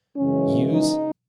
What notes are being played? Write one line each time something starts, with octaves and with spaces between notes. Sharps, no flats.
F#2 C#3 E3 G#3 C#4
D#4